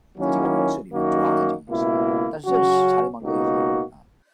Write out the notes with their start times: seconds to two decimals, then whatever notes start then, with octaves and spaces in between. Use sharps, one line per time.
0.16 D#3 F#3 A#3 C#4 E4
0.92 F#2 D#3 A#3 D#4 F#4
1.69 C#2 B2 A#3 E4
2.45 C#3 F#3 C#4 F#4
3.22 C#2 B2 A#3 D#4 F#4